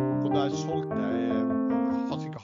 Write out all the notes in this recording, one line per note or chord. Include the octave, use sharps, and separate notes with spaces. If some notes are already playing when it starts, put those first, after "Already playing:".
Already playing: C3 D4
G3
G4
D#3
G4
A3 C4
F4
A3
A3
A#3
A#3
D#3